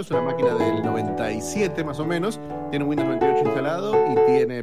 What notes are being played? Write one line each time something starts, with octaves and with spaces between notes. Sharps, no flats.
E3 G#4 B4
B4
A4
G#2 E4 G#4
D4 F#4
E2
D3
D3
E2
D2 E4 G#4
F#4 A4
C#3 E4 G#4
D2 F#4 A4
F#4 A4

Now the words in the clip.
es una máquina del 97 más o menos, tiene un Windows 98 instalado y tiene,